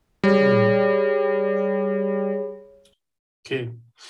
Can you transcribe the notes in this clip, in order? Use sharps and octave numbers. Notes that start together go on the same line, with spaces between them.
G3 G#4 C#5